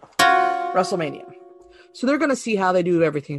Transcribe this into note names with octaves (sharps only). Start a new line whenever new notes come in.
F4 F#4 C#5